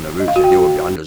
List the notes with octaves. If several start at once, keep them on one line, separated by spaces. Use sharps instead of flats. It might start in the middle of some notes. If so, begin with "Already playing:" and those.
D#5
F5
F#4
G5
F#4